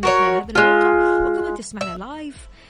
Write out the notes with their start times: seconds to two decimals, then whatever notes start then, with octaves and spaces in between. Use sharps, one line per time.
0.03 F#4 A#4 C#5
0.55 G#3 F4
1.81 E5